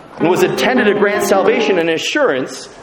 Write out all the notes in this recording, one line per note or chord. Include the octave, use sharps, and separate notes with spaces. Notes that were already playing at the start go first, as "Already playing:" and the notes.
G#3
G4
C4
G#3
G3
F4
D4
G#4